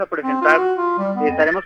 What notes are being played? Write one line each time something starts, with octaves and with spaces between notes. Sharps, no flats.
C4
F4
F#4
F4
G3
B3
F2